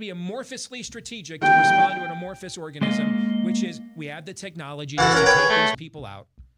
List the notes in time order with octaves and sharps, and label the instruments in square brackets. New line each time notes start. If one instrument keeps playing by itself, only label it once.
[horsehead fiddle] G5
[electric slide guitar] G#3 A#3 D#5 F5
[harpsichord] E3 F#4 A4 [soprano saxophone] F#5
[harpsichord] C#4 A#4
B4 C#5 G5
[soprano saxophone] G#4
A3